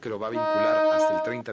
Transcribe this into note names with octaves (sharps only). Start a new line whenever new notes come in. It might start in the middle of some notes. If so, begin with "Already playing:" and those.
D#4